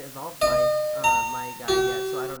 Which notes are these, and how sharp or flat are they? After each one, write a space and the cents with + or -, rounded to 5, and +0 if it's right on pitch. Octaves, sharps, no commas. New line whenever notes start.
D#5 -40
A#5 -30
G4 -45